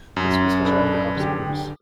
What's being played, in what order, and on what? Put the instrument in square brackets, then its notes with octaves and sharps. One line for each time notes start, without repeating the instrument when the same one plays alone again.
[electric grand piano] F#2
[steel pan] D4 A4 B4
D3 G4